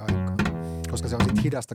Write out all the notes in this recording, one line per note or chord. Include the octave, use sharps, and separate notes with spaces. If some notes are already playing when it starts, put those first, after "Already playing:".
F#2
F#2
E2
F#2
G#2
B2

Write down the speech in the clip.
aikaa. Koska se on sitten hidasta,